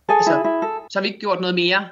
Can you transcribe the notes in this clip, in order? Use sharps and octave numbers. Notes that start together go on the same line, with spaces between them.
G#4 A4 G#5
E4
E4
A4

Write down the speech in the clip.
altså, så har vi ikke gjort noget mere.